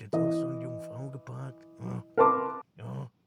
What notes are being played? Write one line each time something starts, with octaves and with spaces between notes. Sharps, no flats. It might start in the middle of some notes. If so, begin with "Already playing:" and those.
E3 D#5
A#4 B4 A5 C6 D6